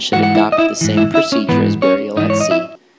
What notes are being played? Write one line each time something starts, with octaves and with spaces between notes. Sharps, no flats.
G#2 E3 F#4 F#5
F#5
E4 E5
D#5
E4 E5
G#2 E3
E4 E5
E4 E5
C#4 C#5
G#2 E3 B3 B4
C#4 C#5
G#2 E3 D#4 D#5
C#5
D#5
E4 E5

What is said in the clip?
should adopt the same procedure as burial at sea,